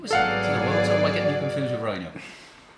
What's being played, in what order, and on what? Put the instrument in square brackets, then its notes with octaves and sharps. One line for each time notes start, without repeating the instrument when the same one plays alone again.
[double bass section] G#1 F#3 B3 [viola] G#4 [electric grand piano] A4 F5 F#5 [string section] D5